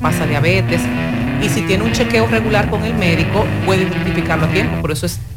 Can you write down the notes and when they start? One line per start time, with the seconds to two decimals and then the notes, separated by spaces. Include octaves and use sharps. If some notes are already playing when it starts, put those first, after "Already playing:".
Already playing: B3
0.09 F3
0.24 A#2
0.39 A#2
0.53 A#2
0.68 A2 B3
0.83 A2
0.97 E3
1.12 A2
1.27 C#3
1.42 E3
1.57 E3
1.71 F2
1.86 A2 A#3
2.00 A2
2.15 A2
2.30 A2
2.44 C3
2.59 E2
2.74 E2
2.89 E2
3.03 G#2 F#3
3.18 G#2
3.32 D#3
3.47 G#2
3.62 E3
3.77 E3
3.92 E3
4.06 E3
4.21 E2
4.35 E2
4.50 D#3
4.65 E2